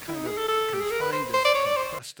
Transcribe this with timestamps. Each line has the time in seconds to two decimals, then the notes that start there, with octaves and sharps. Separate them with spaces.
0.08 E4
0.16 D#4
0.27 G#4
0.37 A4
0.48 A4
0.74 G4
0.80 G#4
0.91 A#4
1.01 B4
1.12 C5
1.34 C5
1.45 D5
1.55 C#5
1.66 D5
1.77 C5